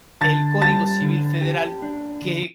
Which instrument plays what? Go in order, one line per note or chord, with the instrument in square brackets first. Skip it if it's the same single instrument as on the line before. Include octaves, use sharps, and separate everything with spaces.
[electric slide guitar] D3 [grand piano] A5 A6
[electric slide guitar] G3 [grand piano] A5 A6
[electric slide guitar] D3
G4
D4
D3